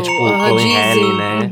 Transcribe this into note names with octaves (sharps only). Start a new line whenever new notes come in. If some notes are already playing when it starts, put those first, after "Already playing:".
A#5 C#7 F7
C#6
G7
F7
C#6 E7 G7
E6